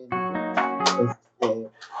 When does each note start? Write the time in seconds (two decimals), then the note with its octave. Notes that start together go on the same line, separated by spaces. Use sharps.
0.12 F#3 F#4
0.35 A#3 D#4
0.57 C#4 F#4
0.80 F#3 G#4